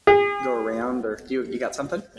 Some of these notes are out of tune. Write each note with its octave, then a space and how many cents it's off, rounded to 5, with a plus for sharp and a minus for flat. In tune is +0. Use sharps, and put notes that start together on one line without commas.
G#4 -40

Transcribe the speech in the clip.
go around, or do you, you got something?